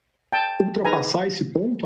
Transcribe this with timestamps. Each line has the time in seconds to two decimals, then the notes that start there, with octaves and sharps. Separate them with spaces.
0.32 G5 A5
0.85 D#4 G#4 B4 G#5 A#5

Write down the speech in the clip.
ultrapassar esse ponto.